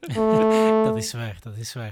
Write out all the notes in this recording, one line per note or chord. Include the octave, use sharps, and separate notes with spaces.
A3